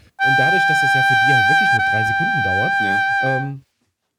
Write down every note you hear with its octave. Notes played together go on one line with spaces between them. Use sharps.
G5
G5